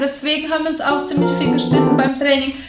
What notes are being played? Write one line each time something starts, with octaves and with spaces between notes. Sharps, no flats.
F#4
F3 C#4 A#4
E3 B3 A4
D#3 E3 C4 D4 G4 A4
A#3 B3 D4 B4